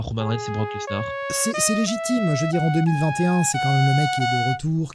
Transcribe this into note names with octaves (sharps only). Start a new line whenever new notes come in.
G#4
C#5
D#5
E5
F#5
G#5
F#5
F#5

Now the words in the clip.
Roman Reigns et Brock Lesnar. C'est légitime, je veux dire, en 2021, c'est quand même le mec qui est de retour,